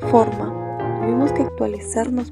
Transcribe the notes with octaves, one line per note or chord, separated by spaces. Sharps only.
A#2 G#4
F3
A#2 F4
F4
F3 G#4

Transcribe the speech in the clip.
forma, tuvimos que actualizarnos